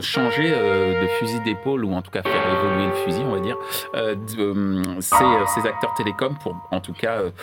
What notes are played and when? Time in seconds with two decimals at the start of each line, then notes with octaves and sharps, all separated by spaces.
0.15 A#4 F5
2.25 G4 A4 C#5
5.12 F5 A#5 B5 C#6 D#6